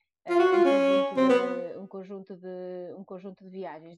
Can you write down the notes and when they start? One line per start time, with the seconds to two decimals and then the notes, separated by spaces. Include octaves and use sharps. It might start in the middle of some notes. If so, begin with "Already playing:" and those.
0.30 F4
0.39 F#4
0.52 F4
0.65 C#4
1.17 C4
1.29 B3